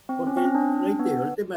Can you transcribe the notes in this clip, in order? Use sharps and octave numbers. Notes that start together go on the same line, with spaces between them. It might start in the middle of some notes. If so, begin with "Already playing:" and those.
C4
C#4
C4
C#4
D4
B3